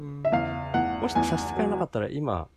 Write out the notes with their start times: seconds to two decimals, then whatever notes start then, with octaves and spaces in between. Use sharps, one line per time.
0.25 E5
0.32 E2 F5
0.74 E2 F#5
1.15 E2 G#5
1.57 F#3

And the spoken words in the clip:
もし差し支えなかったら今。